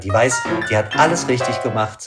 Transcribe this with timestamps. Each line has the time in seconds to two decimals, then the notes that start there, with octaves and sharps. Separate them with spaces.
0.10 D#5
0.31 A#5 F6 A#6
0.45 F#1 A2 F3
0.61 F#6 A6
0.91 F1 C#3 F5 A6 E7 G7
1.40 C5 C#5 D#5 E5 F#5 G5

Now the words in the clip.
Die weiß, die hat alles richtig gemacht.